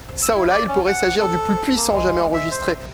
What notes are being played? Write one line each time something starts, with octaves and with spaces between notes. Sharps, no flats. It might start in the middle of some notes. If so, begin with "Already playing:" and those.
E6
E4
D5
C#4
F#5
A4
A#3
G#3
E5
C5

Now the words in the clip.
Saola. Il pourrait s'agir du plus puissant jamais enregistré